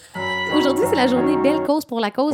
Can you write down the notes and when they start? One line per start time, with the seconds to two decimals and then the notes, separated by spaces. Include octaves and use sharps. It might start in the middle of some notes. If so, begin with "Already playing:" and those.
0.15 F#2 B5
0.49 D#3 F#3 C#4
0.82 F#2
1.15 D#3 F#3 C#4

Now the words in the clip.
Aujourd'hui, c'est la journée Belle Cause pour la cause.